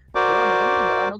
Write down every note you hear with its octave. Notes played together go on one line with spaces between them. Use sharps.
F#4 A#4 C5 D5 D6